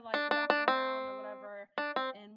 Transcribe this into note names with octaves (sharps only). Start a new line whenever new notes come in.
D4
D4
D4
C4
D4
C4